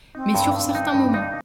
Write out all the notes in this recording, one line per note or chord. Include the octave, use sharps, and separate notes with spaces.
C4 D#4
G2
D4
G2
D4 D#4
G2
D#4